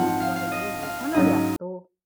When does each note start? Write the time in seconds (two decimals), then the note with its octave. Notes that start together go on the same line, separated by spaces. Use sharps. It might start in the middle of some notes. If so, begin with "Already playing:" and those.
Already playing: G#2 F3 C4 F4 F#5
0.20 F5
0.36 F5
0.52 D#5
0.83 F5
1.14 G#2 F#3 C#4 D#5